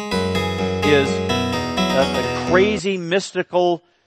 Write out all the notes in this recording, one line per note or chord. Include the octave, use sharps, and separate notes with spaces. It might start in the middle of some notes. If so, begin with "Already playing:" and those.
Already playing: G#3
F#2 B4
E3 G#4
F#2
G#3 G#4
F#2
B2 E4
E2 D#4
F#3 E4
D#4
E2 C#4
D#4
B2
E2